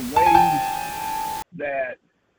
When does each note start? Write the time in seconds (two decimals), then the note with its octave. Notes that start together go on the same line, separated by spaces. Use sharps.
0.16 A5
0.26 G#5
0.34 G5 A5